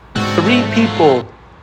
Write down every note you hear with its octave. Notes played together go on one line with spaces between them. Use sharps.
G#2 B2 G#3 C4 D4 F#4
A3
F#3 F4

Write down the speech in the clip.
three people